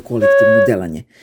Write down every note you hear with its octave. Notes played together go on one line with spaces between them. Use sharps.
C#5